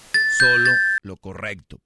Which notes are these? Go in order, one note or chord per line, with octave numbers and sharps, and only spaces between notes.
A6
G6
A6